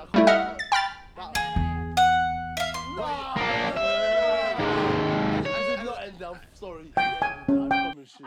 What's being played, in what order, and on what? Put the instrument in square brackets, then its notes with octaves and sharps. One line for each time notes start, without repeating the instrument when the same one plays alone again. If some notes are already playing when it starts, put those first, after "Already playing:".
[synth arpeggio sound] G3 A3 E4
D#5 E5 F#5 F6
A6
G5 B5 F6 A6
[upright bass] E3 [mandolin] G#4
[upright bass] E2
[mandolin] F#5
E5 F5
C6
[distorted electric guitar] A#3 D4
E5
D#2 G#3
C#5
[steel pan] G5
G#5
C#4
G5